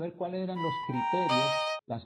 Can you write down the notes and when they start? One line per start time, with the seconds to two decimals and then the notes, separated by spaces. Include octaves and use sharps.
0.56 B5
0.91 G5 A#5
1.29 D#5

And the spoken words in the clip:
ver cuáles eran los criterios, las